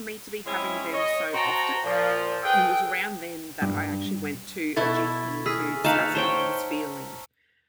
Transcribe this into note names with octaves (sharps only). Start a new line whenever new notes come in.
G#3 C4 C#4 E4
C#5 D#5
F#4 C5 G5 A5 A#5
A#2 F3
G#4 A4 B4 G5
G2
B2 E4 A4 C#6 G#6 A6
G#4 E6 F6 B6
D#4 B4 F5 A5 A#5 C#6 C#7
C5 C#5 G5 A5